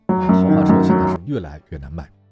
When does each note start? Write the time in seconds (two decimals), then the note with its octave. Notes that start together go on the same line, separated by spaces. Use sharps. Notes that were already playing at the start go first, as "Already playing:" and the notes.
0.09 F#3
0.29 F#2
0.49 D#3
0.69 F#2
0.90 F#3